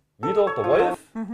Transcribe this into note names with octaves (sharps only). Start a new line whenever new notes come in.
A4
C#5
F3
F3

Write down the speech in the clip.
wieder der Wolf,